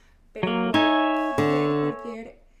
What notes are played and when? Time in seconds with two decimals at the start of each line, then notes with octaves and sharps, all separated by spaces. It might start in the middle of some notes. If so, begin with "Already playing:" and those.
0.43 F#3 A#3
0.74 D#4 C#5 E5 G#5
1.38 D3